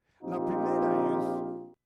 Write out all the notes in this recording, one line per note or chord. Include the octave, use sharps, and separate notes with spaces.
A#1 C4 D#4 F4 G4